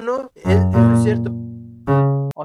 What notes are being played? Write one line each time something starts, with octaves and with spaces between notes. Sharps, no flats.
F#2
A#2
C#3